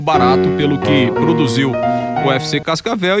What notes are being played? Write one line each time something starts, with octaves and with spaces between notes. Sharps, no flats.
F#2 F#4
G#2 F#4
A#2 A#4
D#5
B2 F5
F5
D#3 F#5